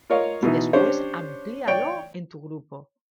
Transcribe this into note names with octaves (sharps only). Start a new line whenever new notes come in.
F4 A#4 C#5 D#5 F5
B2 E3 D#4
C#4 D4 G4 C5 C#5
C#5 D5 G5